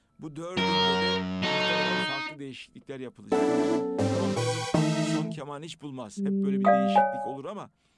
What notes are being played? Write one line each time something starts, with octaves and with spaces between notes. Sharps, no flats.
F#2 A#4
F#3 D#4 A4
F#3 B3 C#4 D4 E4 A4
G#2 G3 C4
A#2 B4 G5 C#6
D#3 E3 A3 D#4 E5
G3
D5 F5 D#6
C#5 G#5